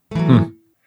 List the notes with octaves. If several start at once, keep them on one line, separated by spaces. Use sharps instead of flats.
E3 F#3 A3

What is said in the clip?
Hm.